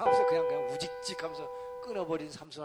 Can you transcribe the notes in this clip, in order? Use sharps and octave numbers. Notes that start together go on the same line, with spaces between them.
B4 G5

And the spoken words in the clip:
하면서 그냥 그냥 우직직 하면서 끊어버린 삼손